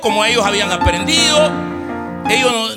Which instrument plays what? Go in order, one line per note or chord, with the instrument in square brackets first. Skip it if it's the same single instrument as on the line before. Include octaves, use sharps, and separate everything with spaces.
[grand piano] G#5
D3 A5
F2
A#3
F3
D3 A5
F2
A#3
F3
D3
F2
A#3
F3
D3 G#5